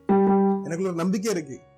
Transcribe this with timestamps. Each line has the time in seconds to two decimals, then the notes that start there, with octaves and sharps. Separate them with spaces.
0.09 G3
0.27 G3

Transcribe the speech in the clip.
எனக்குள்ள ஒரு நம்பிக்கை இருக்கு.